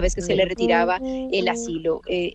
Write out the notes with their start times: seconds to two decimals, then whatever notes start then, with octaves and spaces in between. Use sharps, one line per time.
0.18 F3
0.58 A#3
1.00 C4
1.40 A#3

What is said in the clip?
vez que se le retiraba el asilo. Eh,